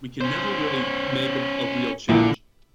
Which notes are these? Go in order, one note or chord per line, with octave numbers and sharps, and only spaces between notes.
C#4 C5
A#1 D3 E3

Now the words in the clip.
We can never really make a, a real change